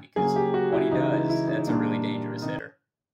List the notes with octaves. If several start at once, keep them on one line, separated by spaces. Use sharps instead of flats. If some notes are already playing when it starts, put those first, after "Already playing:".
C#3 F#3 A#3 G#4
G4
F#4
E4
C#3 E3 G#3 D#4
E4
E4
D#4
A#2 G3 A#3 D4
C3 D#3 D#4